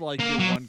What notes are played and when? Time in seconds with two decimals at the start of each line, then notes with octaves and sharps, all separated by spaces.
0.19 A#3
0.39 F#3